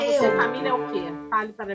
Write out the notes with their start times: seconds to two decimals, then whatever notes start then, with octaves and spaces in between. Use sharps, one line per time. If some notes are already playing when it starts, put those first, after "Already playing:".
0.21 D3 A4 C5 C6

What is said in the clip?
você? Família é o quê? Fale para